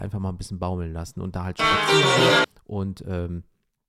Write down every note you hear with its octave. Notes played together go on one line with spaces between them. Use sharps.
D#3 A3
G#3
G4 A#4
F3 A#4
D#3 E3 D#4
A3 A#3 D4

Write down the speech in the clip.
Einfach mal ein bisschen baumeln lassen und da halt spazieren gehen und, ähm,